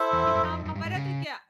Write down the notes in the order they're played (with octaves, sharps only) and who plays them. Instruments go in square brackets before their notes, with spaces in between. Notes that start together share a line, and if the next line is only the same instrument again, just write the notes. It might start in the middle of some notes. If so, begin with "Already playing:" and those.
Already playing: [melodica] E4 A4 C5 E5
[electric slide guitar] E2
F2
F#2
F2
F#2
G2
G#2
C#3